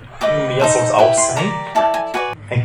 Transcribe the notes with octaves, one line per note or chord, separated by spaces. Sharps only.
G4 B4 D#5 D6
D#4 F#4 A4 C5
E4 G4 B4
C6
G4 A#4 D5 A#5
E4 A4 D5 A5
G#5
F#4 B4 D5 G#5